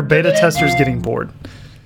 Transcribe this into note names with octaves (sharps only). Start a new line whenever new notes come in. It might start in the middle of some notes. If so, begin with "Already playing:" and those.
Already playing: C3 D#3 G#3
C5
C#5
D#5
C#2 C3 F3 F5